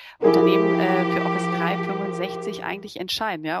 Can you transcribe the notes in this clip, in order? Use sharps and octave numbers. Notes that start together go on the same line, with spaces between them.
F3 E4 G4 G#4 A#4